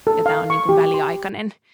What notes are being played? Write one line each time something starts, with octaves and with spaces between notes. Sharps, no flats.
A4
F5
C#6
G4
C6